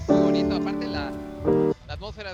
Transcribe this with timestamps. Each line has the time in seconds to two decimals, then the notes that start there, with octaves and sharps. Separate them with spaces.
0.08 D3 F#3 A3 D4 G4
1.45 D#3 G3 A#3